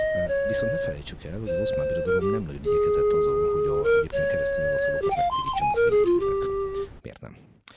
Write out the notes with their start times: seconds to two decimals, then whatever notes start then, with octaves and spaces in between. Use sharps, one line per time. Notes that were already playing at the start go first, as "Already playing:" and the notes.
Already playing: D#5
0.28 C#5
1.46 C5
2.06 A#4
2.20 G4
2.64 G#4
3.83 A#4
4.12 C#5
5.01 G4
5.10 G5
5.16 F5
5.30 C6
5.45 C6
5.54 G5
5.60 G#5
5.75 A#4
5.90 G#4
6.05 F4
6.19 G4